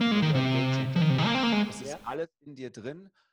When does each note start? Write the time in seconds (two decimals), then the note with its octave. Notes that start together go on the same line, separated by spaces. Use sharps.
0.01 A#3
0.11 G#3
0.22 D#3
0.35 C3
0.96 F3
1.01 D#3
1.10 C3
1.18 D#3
1.26 A#3
1.34 C4
1.43 A#3
1.52 G#3